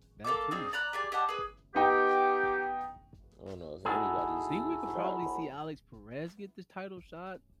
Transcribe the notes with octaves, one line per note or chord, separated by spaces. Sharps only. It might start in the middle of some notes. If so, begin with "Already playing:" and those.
A#3 A4 E5 D6
C4 D4 D#4 G#4
D5 A#5 B5 F#6
G4 G#4 D5
G4 D#5 F#5 A5
G#4 B4
B3 D#4 G4 G5
D#4 E4 F#4 G#4 A4